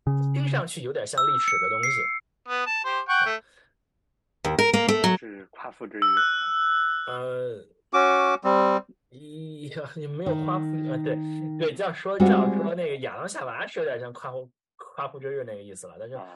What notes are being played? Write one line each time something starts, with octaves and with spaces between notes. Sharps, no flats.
C#3
E6
C#7
C7
B3
A5
G4 C5
F#5 G5 C#6
A3
D#2
A#4
A#3
A3
F#3
E6
F#6
C#4 F#4 D6
G3 C4
D#3
G3 G#3 C4 F4 F#4